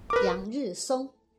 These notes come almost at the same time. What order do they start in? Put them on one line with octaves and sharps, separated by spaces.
D6 A#4 B4